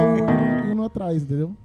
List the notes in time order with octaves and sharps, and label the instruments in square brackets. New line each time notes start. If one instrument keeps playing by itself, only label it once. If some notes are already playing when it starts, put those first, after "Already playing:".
Already playing: [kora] E3
[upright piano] B2 [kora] D#3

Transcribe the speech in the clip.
o hino, hino atrás, entendeu?